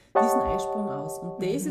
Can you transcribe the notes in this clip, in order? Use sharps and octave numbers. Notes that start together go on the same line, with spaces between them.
G4 C#5 D#5 F#5 A5 C#6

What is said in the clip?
diesen Eisprung aus. Und das mhm.